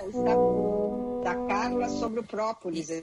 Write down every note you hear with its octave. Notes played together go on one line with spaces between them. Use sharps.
B1 B2 G3 B3
G#3
B3
G1 G2 D3 G3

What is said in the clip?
Sim, está da Carla sobre o própolis.